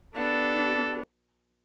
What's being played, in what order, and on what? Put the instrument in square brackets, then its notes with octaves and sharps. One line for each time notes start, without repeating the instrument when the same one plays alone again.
[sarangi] B3 [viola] D4 G4 [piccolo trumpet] A4